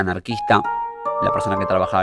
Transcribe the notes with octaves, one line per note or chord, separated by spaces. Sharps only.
G#5
A#4
D5
A4
C5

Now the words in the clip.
anarquista, la persona que trabajaba